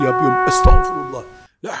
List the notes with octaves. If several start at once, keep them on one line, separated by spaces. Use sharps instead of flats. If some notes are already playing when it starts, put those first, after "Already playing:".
Already playing: F#4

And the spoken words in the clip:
yapıyorum. Estağfurullah. La